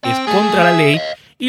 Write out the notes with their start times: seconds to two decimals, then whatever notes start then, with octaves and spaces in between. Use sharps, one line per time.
0.04 C4 G5
0.27 A3 G#4
0.63 E5
0.94 D#5 F5